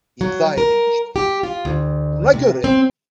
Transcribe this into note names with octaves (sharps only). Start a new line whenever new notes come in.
F#3
A#4
G4
F4
D2
C3
C4